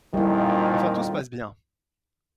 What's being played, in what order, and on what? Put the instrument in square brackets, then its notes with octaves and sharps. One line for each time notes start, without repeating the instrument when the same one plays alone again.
[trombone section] F2 A#2 D#3 [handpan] G3 E4